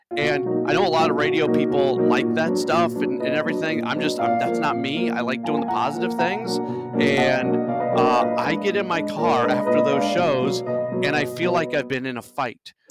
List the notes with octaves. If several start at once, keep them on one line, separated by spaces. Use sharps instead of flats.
F4
B2 F#4
F#3 A#3 D#4
F4
B2 F#4
F#3 A#3 D#4 F4
B2 F#4
F#3 A#3 D#4 F#4
B2 F#4
F#3 A#3 D#4
A#2
F#3 B3 D4
A#2
F#3 B3 D4
A#2 B4 D#5
F#3 B3 D4
A#2
F#3 B3 D4
A#2 D5 F5
F3 A#3
A#2
F3 A#3
A#2
F3 A#3 F5 G#5
G#5
A#2 F#5 A#5
F3 A#3
B2 F#5 A#5
F#3 A#3 D4
B2
F#3 A#3 D4
B2 D#5 F#5
F#3 A#3 D4
B2 D5 F5
B4 D#5
F#3 A#3 D4 A#4 D5
D#5
F5
A#2 B4 D#5
G#3 D4
A#2
G#3 D4
A#2 A#4 D5
G#3 D4 B4 D#5
A#2 B4 D#5
G#3 D4 D5 F5
B2
F#3 B3
B2 B4 D#5
F#3 B3
B2
F#3 B3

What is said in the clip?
And I know a lot of radio people like that stuff and, and everything. I'm just, I'm that's not me. I like doing the positive things, mm-hmm. and uh, I get in my car after those shows and I feel like I've been in a fight